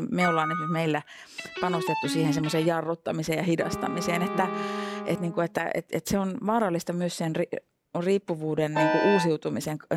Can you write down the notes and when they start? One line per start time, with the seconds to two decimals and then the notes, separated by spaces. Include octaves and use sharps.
0.20 D#6 F#6 C#7
1.39 E5
1.57 F#4
1.88 A5
2.05 C#4
2.45 A3
3.59 G#3 G4
8.76 D#4 B4 G5 A5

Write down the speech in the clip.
me ollaan esimerkiksi meillä panostettu siihen semmoiseen jarruttamiseen ja hidastamiseen, että, mm-hmm. että, niin kuin, että, että, että se on vaarallista myös sen ri- riippuvuuden niin kuin uusiutumisen,